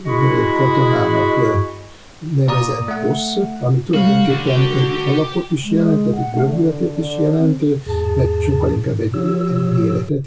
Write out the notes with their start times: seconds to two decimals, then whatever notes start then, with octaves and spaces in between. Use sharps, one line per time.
0.05 G#3 E4 F#4
2.48 A#2 D5 A#5 D#6
2.88 A3 F#5
3.94 G3 A3 C#4 F#4 F5
4.30 D3
4.47 F#4 G4
5.63 G#3
6.15 F#5
6.35 A3
6.50 D3
6.98 D3
7.38 C4
7.86 E2 G#2 G#4 A5
9.14 F3 F4 G4 C#5 E6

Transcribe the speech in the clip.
úgynevezett katonának nevezett hossz, ami tulajdonképpen mm. egy alakot is jelent, tehát egy görbületet is jelent, meg sokkal inkább egy, egy méretet